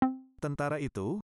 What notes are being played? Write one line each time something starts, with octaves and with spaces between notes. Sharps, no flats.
C4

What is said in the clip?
Tentara itu,